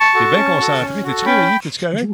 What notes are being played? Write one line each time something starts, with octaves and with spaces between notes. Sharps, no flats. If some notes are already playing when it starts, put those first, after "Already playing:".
Already playing: A5 C#6
F#4 A4
C#4
F#4 A4
C#4
F#4 A4
C#4 G5 B5